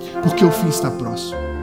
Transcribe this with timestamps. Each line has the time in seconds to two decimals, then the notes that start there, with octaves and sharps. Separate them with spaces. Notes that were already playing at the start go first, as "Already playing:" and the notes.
0.14 F4
0.22 A3
0.30 C5
0.38 A3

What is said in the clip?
porque o fim está próximo.